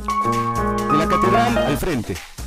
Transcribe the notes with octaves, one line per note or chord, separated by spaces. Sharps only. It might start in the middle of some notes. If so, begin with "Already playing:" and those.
Already playing: G#3
C#6
A#2
G#3
G#3 D#6
C#6
A#2
F5
A#2 D#5